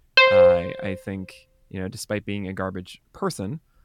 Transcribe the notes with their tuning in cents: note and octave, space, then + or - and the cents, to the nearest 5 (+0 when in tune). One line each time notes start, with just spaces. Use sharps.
C5 +0